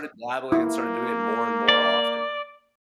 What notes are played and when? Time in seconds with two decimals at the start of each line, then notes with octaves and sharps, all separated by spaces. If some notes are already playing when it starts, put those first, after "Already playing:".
0.52 A#3 E4
1.68 D5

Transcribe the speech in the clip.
started dabbling and started doing it more and more often.